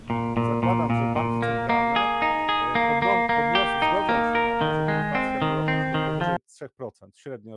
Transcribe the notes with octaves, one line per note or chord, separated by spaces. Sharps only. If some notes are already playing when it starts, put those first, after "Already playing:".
A#2
A#2
A#2
A#2
A#2
A#3
A#3
G#4
D#4
G#4
A#3
A#3
A#3
G4
D#4
A#3
A#4
D#3
G#3
C4
D#3
C4
D#3
F3